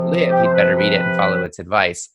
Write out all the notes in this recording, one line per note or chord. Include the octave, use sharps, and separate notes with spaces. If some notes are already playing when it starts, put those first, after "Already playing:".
Already playing: C3 F3
G4
C5
B4
B4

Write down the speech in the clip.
live, he'd better read it and follow its advice.